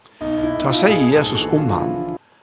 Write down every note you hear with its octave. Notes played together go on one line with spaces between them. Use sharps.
B1 D#4
B1
E4
B1
B2 F4
A#1 G#4
G#2
A4
A#1
F#4
E3
D3 F4
F3
E4
D3